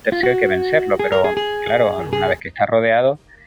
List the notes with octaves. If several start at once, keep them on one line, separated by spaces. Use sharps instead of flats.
F4
F#4
G#4
A#4
G#4
G#4
G#4